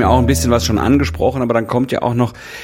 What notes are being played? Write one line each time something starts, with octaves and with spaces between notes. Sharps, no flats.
E2